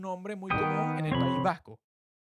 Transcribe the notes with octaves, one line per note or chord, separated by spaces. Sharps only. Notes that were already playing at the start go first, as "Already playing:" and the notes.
D#3 B3 G5 D#6
F2 C3 C4 C#5 B5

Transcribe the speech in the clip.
nombre muy común en el País Vasco.